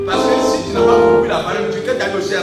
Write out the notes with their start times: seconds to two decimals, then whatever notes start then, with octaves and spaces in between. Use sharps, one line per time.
0.12 G#3 C4 C#4 D#4 E4 A4
0.75 G#1 A#2 A3 F4 A#4